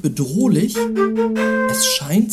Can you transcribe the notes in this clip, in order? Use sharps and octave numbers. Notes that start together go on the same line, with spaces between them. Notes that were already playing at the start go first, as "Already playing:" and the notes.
G3
A3 A#4
G4
A#4
C5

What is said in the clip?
bedrohlich. Es scheint